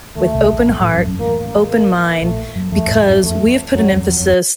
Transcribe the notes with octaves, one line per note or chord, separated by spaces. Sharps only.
D#2 D#3 A3
C2 C3
A#1 A#2
A1 A2
A1 A2
F#2
F#2
A1 A2 A#3
A#3
A#1 A#2 A3
F#2 F#3
F2 F3 A3
A1 A2
F#2
F2 A3
F#2 F#3
F2
F2